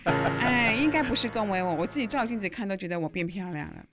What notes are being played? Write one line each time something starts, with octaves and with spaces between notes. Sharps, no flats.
A1 C#3 F4 A#4 C#5 A5